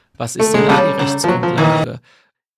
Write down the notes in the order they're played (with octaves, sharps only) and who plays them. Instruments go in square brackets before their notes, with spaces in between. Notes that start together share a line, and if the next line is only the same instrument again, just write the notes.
[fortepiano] A3
G#3
[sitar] C#3
[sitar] C3 [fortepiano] G3
[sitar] C#3
[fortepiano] F3
F#3
F3
[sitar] D#3 [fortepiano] E3